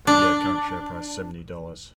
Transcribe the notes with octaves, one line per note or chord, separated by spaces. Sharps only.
D4